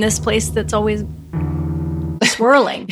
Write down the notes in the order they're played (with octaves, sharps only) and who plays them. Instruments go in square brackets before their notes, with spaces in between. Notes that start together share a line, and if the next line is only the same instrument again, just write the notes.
[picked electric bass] G1 D#2
E2 D3 E3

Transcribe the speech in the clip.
this place that's always swirling.